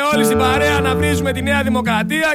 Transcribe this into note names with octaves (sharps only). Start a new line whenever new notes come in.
D3 A3
F2
F2
F3
F2
F2
A3
A3
F3